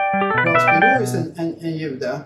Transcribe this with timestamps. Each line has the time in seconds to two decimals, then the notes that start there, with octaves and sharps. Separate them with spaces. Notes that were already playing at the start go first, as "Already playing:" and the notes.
Already playing: D5 G5
0.13 G3
0.21 G4
0.30 A4
0.34 B2 B4
0.46 D5
0.54 B2 B4 E5
0.68 D5 G5
0.74 G3
0.82 D5 G5
0.95 B2